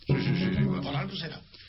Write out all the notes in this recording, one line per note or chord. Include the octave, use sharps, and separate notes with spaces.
C#3 F#3
C#3 F3
C#3 F#3
C#3 G#3
F#3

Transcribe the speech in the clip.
Sí, sí, sí. sí Por algo será.